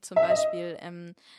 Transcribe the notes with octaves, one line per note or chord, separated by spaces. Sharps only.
E5
D#5